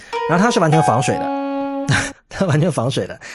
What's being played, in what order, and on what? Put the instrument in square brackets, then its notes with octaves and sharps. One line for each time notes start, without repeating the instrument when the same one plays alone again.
[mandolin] A#4 B4
F#5 G#5 G6
[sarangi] C#4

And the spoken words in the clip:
然后它是完全防水的，它完全防水的。